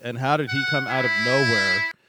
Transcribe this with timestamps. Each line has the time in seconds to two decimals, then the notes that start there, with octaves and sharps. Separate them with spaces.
0.48 F#5
0.90 E4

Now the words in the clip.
And how did he come out of nowhere